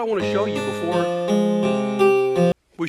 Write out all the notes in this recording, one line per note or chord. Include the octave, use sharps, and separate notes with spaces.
G#2
D4
F3
G#3
C3
G4
F3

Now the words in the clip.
I want to show you before we